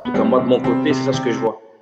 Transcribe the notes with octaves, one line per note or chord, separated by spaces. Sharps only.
B3
G3 C4
C3 C4
C3 C4
C3
C3